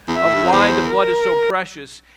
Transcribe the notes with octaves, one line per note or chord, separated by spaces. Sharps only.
E2
F2 E5
A2
G2
F2
E2 C5
A#4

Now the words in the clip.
of why the blood is so precious,